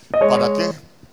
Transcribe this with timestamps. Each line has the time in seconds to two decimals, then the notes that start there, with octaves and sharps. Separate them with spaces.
0.14 D#5
0.21 G#3 C#5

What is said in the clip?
¿Para qué?